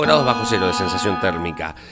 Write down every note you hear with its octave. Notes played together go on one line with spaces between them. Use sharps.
A#3 B3 G#5